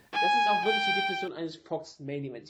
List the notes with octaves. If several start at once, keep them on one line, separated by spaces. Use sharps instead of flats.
G#5
G5